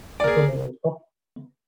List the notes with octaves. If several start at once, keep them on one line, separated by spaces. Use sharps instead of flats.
G#4 A#4 D5